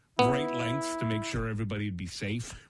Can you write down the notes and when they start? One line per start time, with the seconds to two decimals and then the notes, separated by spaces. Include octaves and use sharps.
0.19 B3 E4